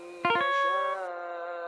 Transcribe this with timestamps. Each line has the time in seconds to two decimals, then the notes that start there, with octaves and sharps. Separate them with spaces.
0.25 F4
0.30 A#4
0.35 F4
0.41 C#5